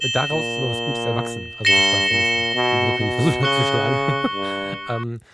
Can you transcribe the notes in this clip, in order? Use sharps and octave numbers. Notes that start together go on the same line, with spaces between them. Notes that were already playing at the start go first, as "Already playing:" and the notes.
Already playing: A#6 E7 G7
A#2
G2 A#6 C#7 E7 G7
A#2
B2
B2
C#3 C#6 F#6 C#7 G7
G2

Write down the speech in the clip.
äh, daraus ist aber was Gutes erwachsen. Also das war jetzt so ein bisschen die Brücke, die ich versucht habe zu schlagen. ähm,